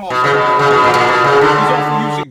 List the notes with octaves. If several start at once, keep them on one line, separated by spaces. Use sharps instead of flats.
B2
C#3
B2
C#3
B2
A#2
A#2
B2
C#3
D3